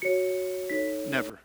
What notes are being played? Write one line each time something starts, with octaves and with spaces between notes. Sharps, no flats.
F#4 C#5 C#7
D#4 A4 C#5 B6